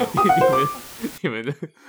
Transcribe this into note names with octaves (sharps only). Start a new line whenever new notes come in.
D#6
F#5
C5
D6